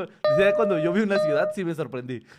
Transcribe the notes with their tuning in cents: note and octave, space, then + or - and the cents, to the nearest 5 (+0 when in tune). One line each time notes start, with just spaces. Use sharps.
D#5 -45
D#5 -30